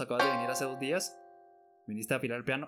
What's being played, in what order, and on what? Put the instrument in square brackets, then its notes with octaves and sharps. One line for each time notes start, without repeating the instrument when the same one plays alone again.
[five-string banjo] C#4 F4 G4 C5